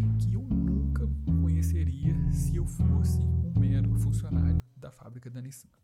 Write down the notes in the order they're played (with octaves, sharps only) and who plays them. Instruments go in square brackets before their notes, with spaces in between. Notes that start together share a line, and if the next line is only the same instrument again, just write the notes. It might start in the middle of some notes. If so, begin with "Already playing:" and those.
Already playing: [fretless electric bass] A1 A2 A3
C#2 C#3 A3 C#4
E2 E3 C#4
E1 E2 C#3
E2 B2 F#3
A1 A2 F#3 C#4
E1 E2 E3 C#4